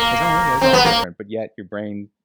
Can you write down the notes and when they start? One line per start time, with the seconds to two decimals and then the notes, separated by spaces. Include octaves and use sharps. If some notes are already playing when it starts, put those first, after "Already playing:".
Already playing: A#3
0.61 C4
0.73 B3
0.85 A#3